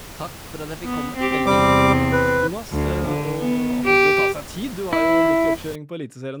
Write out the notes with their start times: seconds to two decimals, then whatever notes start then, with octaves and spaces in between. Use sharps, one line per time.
0.85 B3
1.17 C4 G4
1.46 E2 C3 G3 C4 D6
2.12 B4
2.72 D2
3.08 D3
3.40 B3
3.85 G4
4.93 E4